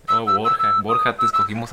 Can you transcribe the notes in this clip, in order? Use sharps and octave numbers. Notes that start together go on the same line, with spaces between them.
E6
E6
E6
E6
D#6
E6
E6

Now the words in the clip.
O Borja, Borja te escogimos